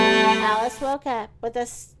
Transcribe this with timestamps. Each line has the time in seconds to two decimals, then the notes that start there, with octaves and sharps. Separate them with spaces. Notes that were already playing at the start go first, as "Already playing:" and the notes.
Already playing: G3 A3 B3